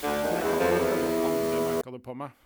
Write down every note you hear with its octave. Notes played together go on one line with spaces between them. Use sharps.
D2 D3
D#2 D#3
F3
E2 E3
F2 F3
F3
E2 E3